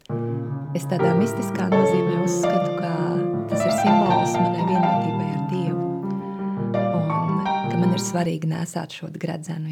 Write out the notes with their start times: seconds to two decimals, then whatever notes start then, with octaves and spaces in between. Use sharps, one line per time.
0.09 A#2
0.28 C#3
0.45 C#3
0.64 C#3
0.82 C#3
0.99 A2 G4 A#4
1.18 A2
1.35 G3
1.54 A2
1.72 C#3 A4 C#5
1.89 F3
2.07 F3
2.26 F3
2.43 F3 D5 F5
2.62 F3
2.80 F3
2.98 F3
3.15 F3
3.33 A2
3.52 A2 D5
3.60 E5
3.69 A2 F5
3.78 G5
3.87 F3 F5 A5
4.06 A#2 A5
4.10 G5 A#5
4.22 A#2
4.34 F5 A5
4.40 F3
4.58 G3 A#5
4.67 A5
4.75 G3 G5
4.83 F5 A5
4.94 A#2
5.13 G3
5.31 C#3
5.48 C#3
5.67 F3
5.85 C#3
6.03 G3
6.20 G3
6.39 G3
6.57 A#2
6.74 G3 D5 F5
6.92 A2
7.10 A2 A5 C#6
7.27 G3
7.45 G3 G5 A#5
7.64 A#2
7.82 G3
8.00 G3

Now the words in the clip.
Es tādā mistiskā nozīmē uzskatu, ka tas ir simbols manai vienotībai ar Dievu. Un ka man ir svarīgi nesāt šo gredzenu.